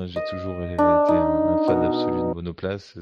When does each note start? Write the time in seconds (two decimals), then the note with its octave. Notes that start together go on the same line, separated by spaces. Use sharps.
0.16 D#5
0.78 D4
1.08 D#4
1.68 B2